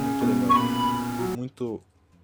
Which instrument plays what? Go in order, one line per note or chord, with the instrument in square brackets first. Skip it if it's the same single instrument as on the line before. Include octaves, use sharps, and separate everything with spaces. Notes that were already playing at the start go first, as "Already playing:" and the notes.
Already playing: [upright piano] C#3
B2
[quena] C#6
[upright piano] A#2 [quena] B5
[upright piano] F#3